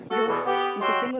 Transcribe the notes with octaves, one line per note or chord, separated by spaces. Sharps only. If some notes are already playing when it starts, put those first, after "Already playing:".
F#4 A4
E2 B2 E3
B3 G4
F#3 G#3 F#4 G5 C6 E6